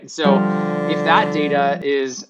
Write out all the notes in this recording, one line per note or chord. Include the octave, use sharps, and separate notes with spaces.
D3 F3 G3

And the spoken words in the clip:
And so if that data is